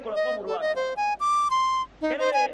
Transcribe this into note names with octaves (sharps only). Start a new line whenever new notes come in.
D#5
A4
D#5
C5
G#5
D6
C6
D#4
C5
G#5